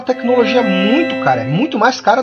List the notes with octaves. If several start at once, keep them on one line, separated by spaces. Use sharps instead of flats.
C4 E5